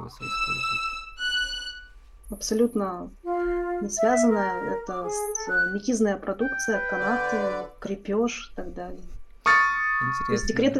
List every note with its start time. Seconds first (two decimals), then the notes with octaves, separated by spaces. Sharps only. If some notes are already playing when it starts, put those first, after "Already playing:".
0.22 E6
1.20 F#6
3.24 F4
3.97 E5
4.29 A#4
4.89 D6
5.02 G#4
5.33 A4
5.49 F#6
6.41 G5
6.73 B4
7.00 D3 D5
9.46 C#6 D#6 F6 A6 C#7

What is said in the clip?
вы свои используете. Абсолютно не связано. Это с мекизная продукция, канаты, крепеж и так далее. То есть Интересно. декрет